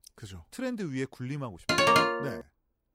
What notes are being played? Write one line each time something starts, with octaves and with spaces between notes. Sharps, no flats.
F4
C#5
A#3
F4